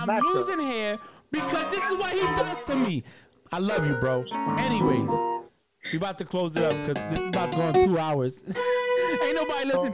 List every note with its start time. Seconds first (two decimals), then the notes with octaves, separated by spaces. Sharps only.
0.21 D6
1.35 C3 F3 D4
1.56 F#2 A2 D#5
1.76 G#3
2.18 D#3 D#4 A4
2.53 A#3
2.67 E2 G#2 C3
3.71 E3 G#4 A#4 F#6
3.87 C4 A#4
4.31 A3 C#4 A#5
4.46 D#2 G#2 D3
4.80 B2 E3 G3 C4 F#4 B5
5.08 F4 A#4 A#5
6.56 A#2
6.70 D3
6.96 G#2
7.16 F#4
7.33 B2
7.52 F4
7.74 F#4
8.56 B4